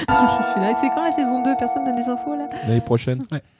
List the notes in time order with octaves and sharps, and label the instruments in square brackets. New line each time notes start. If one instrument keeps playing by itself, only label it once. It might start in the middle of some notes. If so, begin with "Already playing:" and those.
[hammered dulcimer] E3 A#3 [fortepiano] B3 [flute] F#5 [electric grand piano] A5 F6